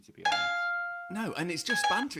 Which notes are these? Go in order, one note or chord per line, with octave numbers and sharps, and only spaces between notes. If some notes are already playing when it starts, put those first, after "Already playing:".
G#5
F5
G#5
G#5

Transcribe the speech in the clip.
To be honest. No, and it's just banter.